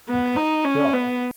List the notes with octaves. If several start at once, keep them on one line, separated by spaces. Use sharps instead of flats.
B3
D#4
C#4
B3